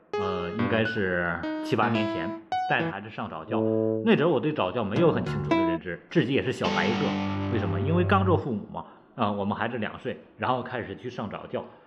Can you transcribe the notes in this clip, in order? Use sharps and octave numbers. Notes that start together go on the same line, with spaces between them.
G#4
G2
F#6
D#4
A#2
E4
F#5
E3
A2
B1
D2
E4
G2 A4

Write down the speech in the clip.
呃，应该是七八年前带着孩子上早教。那阵我对早教没有很清楚的认知，自己也是小白一个。为什么？因为刚做父母嘛，啊，我们孩子两岁，然后开始去上早教。